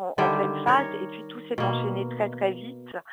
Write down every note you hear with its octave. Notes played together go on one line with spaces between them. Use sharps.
D3 D#3 G3 E5
A#4 C#5
B2 A#3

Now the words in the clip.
en, pleine face et puis tout s'est enchaîné très très vite.